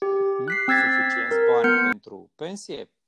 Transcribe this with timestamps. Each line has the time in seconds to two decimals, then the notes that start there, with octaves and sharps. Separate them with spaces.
0.02 G4
0.48 F#6 B6 C7
0.68 C4 E6 G#6 A6 B6
1.31 A#4
1.64 B3 F6 G6 C#7